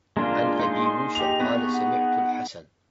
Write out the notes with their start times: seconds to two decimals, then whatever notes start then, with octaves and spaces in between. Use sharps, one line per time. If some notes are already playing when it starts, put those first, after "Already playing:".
0.17 G#3 A#3 D4 F4 C6
0.60 D#4 G#4
1.15 G4 F7
1.40 B3 C#6
1.73 F#5